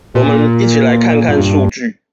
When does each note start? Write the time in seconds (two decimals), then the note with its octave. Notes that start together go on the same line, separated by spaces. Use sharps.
0.15 A#2
1.29 G2